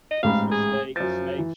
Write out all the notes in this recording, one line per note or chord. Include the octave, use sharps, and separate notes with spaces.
D#5
A1 G#2 F5 B5
G#4
F#2 F3 A6
E3